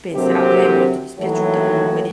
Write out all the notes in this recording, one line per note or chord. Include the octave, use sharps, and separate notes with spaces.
D2 C3 F#3 A#3 C4 G4
D#2 A2 E3 F#3